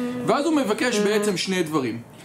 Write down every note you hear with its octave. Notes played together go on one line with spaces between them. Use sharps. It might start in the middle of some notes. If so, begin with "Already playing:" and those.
Already playing: B3
G#3